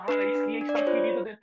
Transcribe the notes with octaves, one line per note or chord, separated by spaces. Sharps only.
D4 B4
D4
D4
D5
C#5
F4 C5